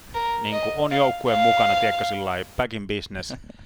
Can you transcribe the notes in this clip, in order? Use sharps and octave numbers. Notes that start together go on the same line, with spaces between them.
A#4
D#5
F5
F5